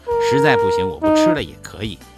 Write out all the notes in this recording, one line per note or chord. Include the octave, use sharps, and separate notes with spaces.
A#4
D#4